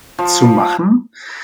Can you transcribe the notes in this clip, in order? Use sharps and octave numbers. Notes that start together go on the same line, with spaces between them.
F3